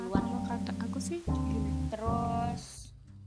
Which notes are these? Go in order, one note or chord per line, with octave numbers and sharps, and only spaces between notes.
F#2 G3 A#3 C4
D#2 D3 A3 C4
E1 F#2 C#3 A3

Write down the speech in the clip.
kalau itu. kata aku sih gini. Terus